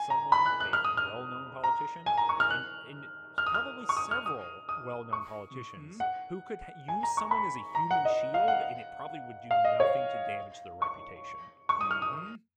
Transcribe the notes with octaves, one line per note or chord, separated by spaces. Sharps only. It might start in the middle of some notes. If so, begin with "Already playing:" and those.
Already playing: G#5
A#5
B5
F#6
F#6
F6
D#6
F6
A#5
G#5
A#5
C#6
F6
F#6
F6
D#6
F6
C#6
D#6
F6
D#6
D#6
C#6
F#5
G#5
A#5
C#6
B5
A#5
F#5
D#5
F5
F#5
F5
D#5
C#5
C#6
C#6
D#6
F6
D#6
D#6